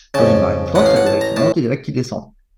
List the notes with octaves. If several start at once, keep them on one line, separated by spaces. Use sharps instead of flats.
F2 C#3 A5
A1 A2 F#5
F5
F#5
A5
A#5
A2 A5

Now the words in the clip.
Dans une marée montante, tu as des vagues qui montent et des vagues qui descendent.